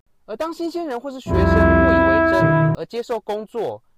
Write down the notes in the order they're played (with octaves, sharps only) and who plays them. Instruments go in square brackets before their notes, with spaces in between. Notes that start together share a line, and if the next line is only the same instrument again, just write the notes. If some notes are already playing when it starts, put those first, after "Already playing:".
[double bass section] C2 F2 G3 [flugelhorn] E4
[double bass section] B2 D3 D#3